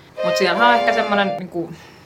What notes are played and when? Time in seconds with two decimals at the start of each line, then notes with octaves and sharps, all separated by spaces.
0.18 C5 D#5
0.55 B3 F4 G#4 D5 F5